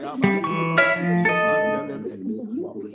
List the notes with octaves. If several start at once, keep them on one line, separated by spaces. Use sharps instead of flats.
G3
E3 C#6
E4 C#5 E5 F6
F3
A4 D#5